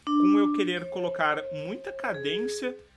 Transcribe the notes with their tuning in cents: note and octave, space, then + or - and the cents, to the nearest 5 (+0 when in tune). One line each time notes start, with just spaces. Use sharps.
D4 +5
C#5 -45
G#4 +10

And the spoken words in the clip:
com eu querer colocar muita cadência